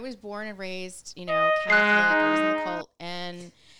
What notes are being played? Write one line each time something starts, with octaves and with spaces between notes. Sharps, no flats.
D#5
G#3 F#6 C7
D#4